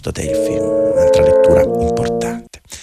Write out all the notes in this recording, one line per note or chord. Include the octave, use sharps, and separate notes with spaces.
A2 A3 D#4 A#4 C#5
A3 C#4 A4 C5
A#2 F3 A#3